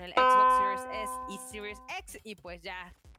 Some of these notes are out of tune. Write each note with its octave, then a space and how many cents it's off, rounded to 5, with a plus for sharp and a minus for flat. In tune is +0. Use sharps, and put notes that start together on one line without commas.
C4 -40